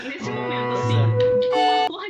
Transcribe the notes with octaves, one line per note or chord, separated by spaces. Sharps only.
B2
A2
B4
A4 F#5